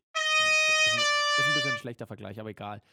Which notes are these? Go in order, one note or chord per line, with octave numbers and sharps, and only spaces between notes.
D#5
D5